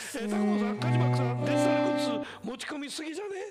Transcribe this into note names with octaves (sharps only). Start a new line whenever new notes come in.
G#3
B2
C4 D4